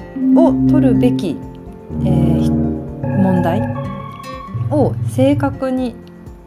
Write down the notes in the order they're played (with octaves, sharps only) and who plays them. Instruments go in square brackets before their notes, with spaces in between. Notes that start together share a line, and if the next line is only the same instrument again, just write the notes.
[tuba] C4
C3
[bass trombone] D#2 [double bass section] C#3
[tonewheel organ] G#2 C#3 B3 C#5 G#5 A5
C#6
G#2 B2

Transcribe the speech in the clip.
を取るべき、え、問題を正確に